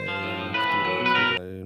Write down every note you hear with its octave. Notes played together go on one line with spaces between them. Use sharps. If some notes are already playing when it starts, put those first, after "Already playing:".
Already playing: C5
F3
A2
A2
A2 B4
E3
F#3
B2
B4
B2 A#4